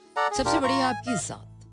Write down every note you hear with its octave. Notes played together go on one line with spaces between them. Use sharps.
A4 D5 F#5 A#5
G#4
D4 F4 G4 A#4
F4 A#5 C#6
G#5
D#5 F5